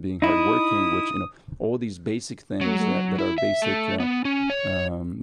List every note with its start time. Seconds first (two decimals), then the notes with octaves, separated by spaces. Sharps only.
0.22 D#4 E4 D#6
2.61 F#3
3.18 E4
3.38 E5
3.62 A3
4.00 B3
4.25 C#4
4.50 C#5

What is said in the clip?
being hardworking, which you know all these basic things that that are basic. Uh, um,